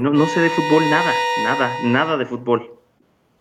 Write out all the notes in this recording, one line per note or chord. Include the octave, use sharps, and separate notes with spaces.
B4 A#5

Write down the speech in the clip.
No, no sé de fútbol nada, nada, nada de fútbol.